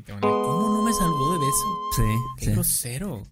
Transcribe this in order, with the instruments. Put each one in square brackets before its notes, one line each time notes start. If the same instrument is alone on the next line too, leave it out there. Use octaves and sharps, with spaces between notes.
[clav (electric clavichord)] G#3 B3 [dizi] C6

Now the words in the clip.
te van a decir, ¿cómo no me saludó de beso? Sí, Qué sí. grosero,